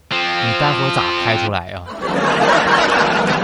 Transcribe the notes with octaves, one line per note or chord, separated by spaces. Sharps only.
F3 C4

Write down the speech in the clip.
你待会儿咋开出来呀？